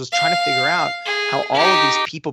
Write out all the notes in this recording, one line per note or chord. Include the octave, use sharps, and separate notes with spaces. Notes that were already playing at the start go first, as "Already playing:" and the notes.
F5
G#4
D#4 G4